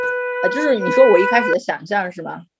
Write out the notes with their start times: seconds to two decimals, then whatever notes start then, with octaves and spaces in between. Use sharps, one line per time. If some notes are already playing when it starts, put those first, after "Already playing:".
Already playing: B4
0.80 B4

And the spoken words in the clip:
呃，就是你说我一开始的想象是吗？